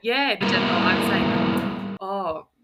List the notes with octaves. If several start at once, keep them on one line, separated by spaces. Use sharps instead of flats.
G3 A#3 B3 E4 G#4 A#4